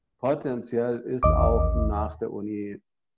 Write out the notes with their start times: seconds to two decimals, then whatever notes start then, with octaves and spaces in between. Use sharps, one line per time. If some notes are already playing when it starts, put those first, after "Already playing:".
1.23 A1 D#2 D#5 D6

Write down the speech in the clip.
potenziell ist auch nach der Uni